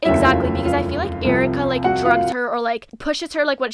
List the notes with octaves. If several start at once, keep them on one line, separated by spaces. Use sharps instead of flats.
F1 D#2 C#3 F#3 E4 E5
F4 F5
F4 F5
C2 C3 F3
F#4 F#5
F4 F5